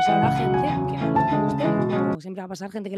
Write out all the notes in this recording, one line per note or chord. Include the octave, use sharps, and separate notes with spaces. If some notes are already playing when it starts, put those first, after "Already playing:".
Already playing: F#5
E3 G#3
C#2
B2
F#3
E2 G#5
C#3 F#3
C#3
E3 A3 C#4
D2 A5
D3 G#3
C#3
E3 G#3
B2
G#3 C#4